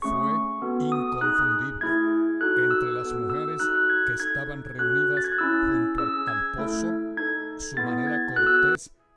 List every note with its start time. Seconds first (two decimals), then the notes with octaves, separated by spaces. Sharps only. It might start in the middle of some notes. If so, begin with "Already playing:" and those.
0.02 A3 C#4 G#4 C#6
0.62 B3 F#4 A4
0.92 D#6
1.21 D#4 G#4 F#6
1.81 A3 E4 G#4 G#6
2.41 D#4 F#4 A4 F#6
2.71 E6
3.00 B3 F#4 A4
3.30 E6
3.60 D#4 F#4 A4 F#6
3.75 F#6
3.90 G#6
4.20 D#4 A4 G#6
4.79 C#4 F#4 A4 F#6
5.17 A6
5.24 G#6
5.32 F#6
5.38 C#4 E4 G#4 E6
5.98 C#4 G#4 E6
6.28 G#6
6.58 A3 E4 A4
7.17 D#4 A4 G#6
7.77 B3 E4 G#4 A6
8.07 G#6
8.36 B3 F#4 A4 F#6
8.46 E6
8.57 E6